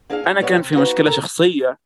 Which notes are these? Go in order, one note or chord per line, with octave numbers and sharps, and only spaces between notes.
A#3 D4 E4 G#4 D5 F5
C#4
G3 B3 C#5 E5 F#5
C3
A#3 D#4 F#4 G#4 B4 C5
A2 A4 A#4 A#5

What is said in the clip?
أنا كان في مشكلة شخصية